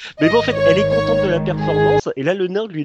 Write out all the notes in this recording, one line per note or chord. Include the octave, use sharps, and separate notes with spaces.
G#1 G#2 D#3 D#5
C#5
C#5
G#4